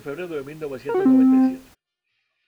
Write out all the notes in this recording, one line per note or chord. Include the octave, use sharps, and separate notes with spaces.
A#4
F#4
G4
C4